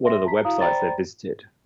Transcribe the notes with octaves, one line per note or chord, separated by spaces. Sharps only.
E5 C6 A#6
A5 A#5 B6
E4 F#4 F5 A#5 D#6
C5 D5 G5 A#5 B5 A6